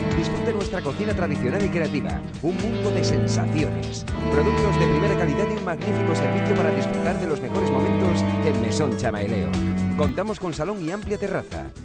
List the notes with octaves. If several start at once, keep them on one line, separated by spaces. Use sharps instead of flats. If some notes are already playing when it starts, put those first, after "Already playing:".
Already playing: G1 G2 D#3 A3 E4
G2 D#3 F#3
A1 A2 G3 B3
D#2 D#3 F#3 A3 E4
A2 E3 G3 B3
G1 G2 E3 A3 D#4
G1 F#2 F#3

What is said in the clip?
Disfrute nuestra cocina tradicional y creativa, un mundo de sensaciones. Productos de primera calidad y un magnífico servicio para disfrutar de los mejores momentos en Mesón Chamaeleo. Contamos con salón y amplia terraza.